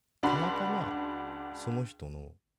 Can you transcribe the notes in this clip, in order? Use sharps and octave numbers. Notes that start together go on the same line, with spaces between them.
C#2 D4 F#4 B5 C6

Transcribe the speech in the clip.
たまたまその人の